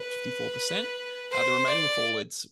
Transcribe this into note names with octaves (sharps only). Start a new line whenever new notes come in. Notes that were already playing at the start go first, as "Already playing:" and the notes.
Already playing: B4
C5
D5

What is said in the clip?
54%, uh, the remaining forwards,